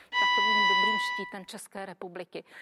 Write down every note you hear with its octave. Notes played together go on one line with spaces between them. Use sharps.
B5